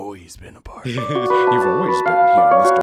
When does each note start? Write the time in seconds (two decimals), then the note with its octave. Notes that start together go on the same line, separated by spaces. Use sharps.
0.97 D5
1.15 F#4
1.30 B4
1.47 A5
1.61 A5
1.88 B4
2.05 F5
2.37 D5
2.51 C#5
2.64 F#4